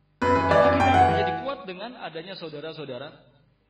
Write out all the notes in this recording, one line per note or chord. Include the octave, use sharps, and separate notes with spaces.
F#2 B4
E3 B4
E3 D5
F#2
F#2 G5
E3 F#5
E3